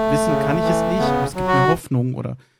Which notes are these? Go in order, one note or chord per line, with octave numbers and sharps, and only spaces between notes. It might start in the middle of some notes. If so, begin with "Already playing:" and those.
Already playing: A3
C#3
E3
C#3 B3
F#3
F#4